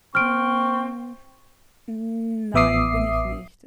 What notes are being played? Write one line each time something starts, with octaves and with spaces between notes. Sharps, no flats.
C4 C#6 F6 D7
A1 B3 E5 D6 D#6 C7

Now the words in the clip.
Hm, nein, bin ich nicht.